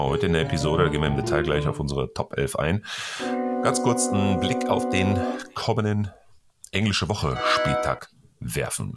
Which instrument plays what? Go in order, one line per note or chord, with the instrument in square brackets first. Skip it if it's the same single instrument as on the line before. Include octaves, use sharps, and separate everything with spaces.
[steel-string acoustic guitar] G#4
C#3
D4
D3
A5
A2
F4
D3
[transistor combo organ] B3 C4 D4 F#4
[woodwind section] B2 D#4 E4 [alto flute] D#5 [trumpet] F#5